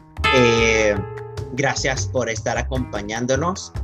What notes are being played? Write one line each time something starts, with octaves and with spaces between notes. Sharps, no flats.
G#4 A4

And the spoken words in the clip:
Eh, gracias por estar acompañándonos.